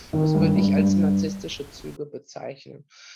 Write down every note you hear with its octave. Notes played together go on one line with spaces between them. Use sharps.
D#3
G2
G2
G2